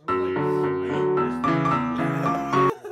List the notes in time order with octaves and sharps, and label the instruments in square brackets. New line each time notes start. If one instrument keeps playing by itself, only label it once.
[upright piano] F#2 E6
D3 F#3
F#2
D3 F#3
E2 E6
C#3 E3 D6
D6
E2 E6
C#3 E3
C#2 D6
C#3 F#3 C#6